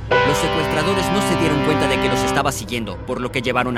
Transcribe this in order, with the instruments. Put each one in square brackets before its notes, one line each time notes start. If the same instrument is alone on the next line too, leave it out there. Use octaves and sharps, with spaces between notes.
[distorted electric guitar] C3 [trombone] G3 [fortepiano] B4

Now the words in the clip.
Los secuestradores no se dieron cuenta de que los estaba siguiendo, por lo que llevaron